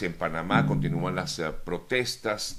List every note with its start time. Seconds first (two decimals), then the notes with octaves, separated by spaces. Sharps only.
0.51 D3 G3 C4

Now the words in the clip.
En Panamá continúan las eh, protestas.